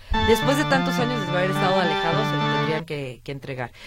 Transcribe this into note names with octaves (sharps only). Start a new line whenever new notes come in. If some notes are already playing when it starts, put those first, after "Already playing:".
A3 A5
D3
F3
D3
D3
G3 A5
G3 A5
D3
A3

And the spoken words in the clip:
Después de tantos años de haber estado alejado, se lo tendrían que, que entregar.